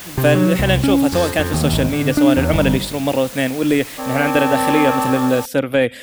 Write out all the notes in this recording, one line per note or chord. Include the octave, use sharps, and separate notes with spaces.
C3
F#3
C2
C#4
F2
F2
D#2
G#1
D3
D4
E2
G1
C4 A#4 C#5 D5 A5